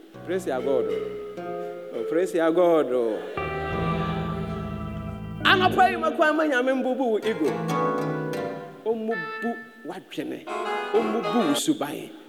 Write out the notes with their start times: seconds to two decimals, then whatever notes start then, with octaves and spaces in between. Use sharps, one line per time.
0.14 B1
0.30 F#3
0.58 A4
0.89 G#4
1.37 F3
1.95 A4
3.37 D#2 G4 E5
3.71 A1 E3 G#3
5.40 A2 D#4 F#5
5.66 A#3
7.22 A#4 C5 G#5
7.44 E3 A3 A#3
7.68 B3 C#4 D4 F#4
7.98 D#3 B4
8.33 G3 F4
9.12 A4
10.47 G#3 A3 D#4 F4 F#4
10.65 G3 B3 G#4
10.94 D#3 F#3 C4 E4 F#4
11.24 F#3 F#4 G#4 D#5
11.39 F3 A#3 G#4 D5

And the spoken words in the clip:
Praise god oh, ya god o. anɔpa yi makɔ ama nyame mbubu wo ego. Ɔmmubu w'adwene. Ɔmmubu wo suban